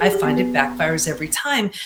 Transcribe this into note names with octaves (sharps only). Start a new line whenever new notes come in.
G#4
G4
B3
B4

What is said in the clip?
I find it backfires every time